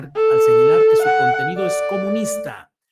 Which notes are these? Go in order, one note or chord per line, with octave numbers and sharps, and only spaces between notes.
A4
F#5
D5